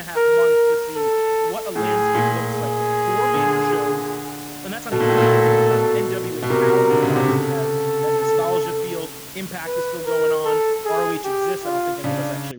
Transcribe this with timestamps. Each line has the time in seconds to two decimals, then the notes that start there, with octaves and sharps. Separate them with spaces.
0.17 A#4
0.96 A4
1.76 A2 G#4
2.15 A#2
2.55 G#4
3.34 D3
4.92 B2 A4
5.00 A#2
5.09 A2
5.17 A#2
5.71 B2
6.42 B2
6.50 C3 A#4
6.90 D3
7.03 C#3
7.16 C3
7.28 C#3 A4
9.67 B4
10.06 A#4
10.45 A4
10.86 G#4
11.25 G4
11.65 F4
12.04 C#3 D4